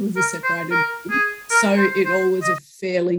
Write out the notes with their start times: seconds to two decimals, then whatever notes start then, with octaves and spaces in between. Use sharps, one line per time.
0.16 A#4
0.44 C5
0.71 A#4
1.10 G#4
1.51 A#4
1.77 C5
2.05 C5
2.42 D#5